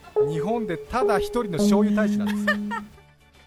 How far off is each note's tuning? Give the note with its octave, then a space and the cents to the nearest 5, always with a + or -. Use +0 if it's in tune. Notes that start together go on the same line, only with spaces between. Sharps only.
A4 -45
G#4 -10
G#3 -5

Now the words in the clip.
日本でただ一人の醤油大使なんですよ。